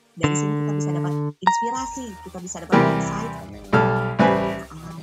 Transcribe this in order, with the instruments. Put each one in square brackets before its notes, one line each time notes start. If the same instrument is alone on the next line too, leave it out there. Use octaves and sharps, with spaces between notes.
[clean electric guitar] D3
A#5
[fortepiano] C3 E3 G3 G4 A#4
B1 G3 A4 F6
A1 G3 B4 C5 G#5